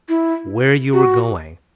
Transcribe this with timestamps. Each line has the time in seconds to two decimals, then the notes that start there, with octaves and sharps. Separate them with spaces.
0.09 E4
0.93 F#4